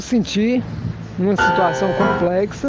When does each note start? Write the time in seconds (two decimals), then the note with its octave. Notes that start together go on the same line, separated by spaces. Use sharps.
1.38 C3 A5 F6 F#6
2.00 E2 B5 F6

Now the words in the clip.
senti uma situação complexa